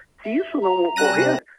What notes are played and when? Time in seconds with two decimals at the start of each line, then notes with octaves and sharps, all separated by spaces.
0.24 E5
0.61 A#5
0.96 G3 C#4 A5 F#6 A#6 D#7
1.11 C3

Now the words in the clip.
Se isso não ocorrer,